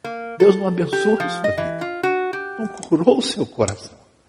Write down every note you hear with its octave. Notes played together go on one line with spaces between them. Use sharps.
A#3
A4
G4
F3
D#5
E3
F4
F#4
G4